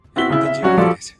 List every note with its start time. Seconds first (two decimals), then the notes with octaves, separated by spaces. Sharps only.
0.16 C4 E4 F#4 B6 G7
0.30 C#3 E4
0.45 E5
0.62 F#3 G3 C#4 F#4
0.78 F3 G3 F4 F#4 A4 D5